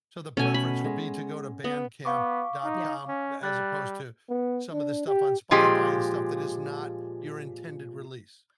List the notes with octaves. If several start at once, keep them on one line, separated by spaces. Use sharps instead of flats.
B2 A3 C#4 G#5
B5
G#3
B3
B3 F5 C#6 D6
D#4
C#4
G3 F#6 A6
B3
D4
G4
A#2 F3 G#3 G4